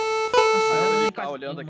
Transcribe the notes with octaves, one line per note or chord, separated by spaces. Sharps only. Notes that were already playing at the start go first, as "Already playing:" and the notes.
Already playing: A4
B4
A4